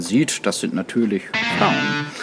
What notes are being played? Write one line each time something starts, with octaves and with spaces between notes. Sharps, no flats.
A3
A#3
F2
D3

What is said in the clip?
sieht, das sind natürlich Frauen.